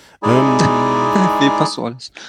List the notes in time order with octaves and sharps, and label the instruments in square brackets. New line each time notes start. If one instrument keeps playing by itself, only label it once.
[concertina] G#3 D#4 E4 G#4 D5 G#5